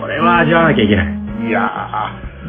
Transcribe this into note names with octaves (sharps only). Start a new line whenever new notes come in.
A#3
G#3
A#3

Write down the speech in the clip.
これは味わわなきゃいけない。いやー。